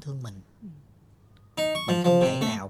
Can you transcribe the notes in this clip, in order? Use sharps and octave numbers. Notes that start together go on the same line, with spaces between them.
D#4
C#6
F3
F3
C3
A3